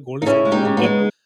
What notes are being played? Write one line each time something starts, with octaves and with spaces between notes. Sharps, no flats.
D#4
C#3 C#4 E4
G#3
D#4 G4
C#3
B3 D#4
G#3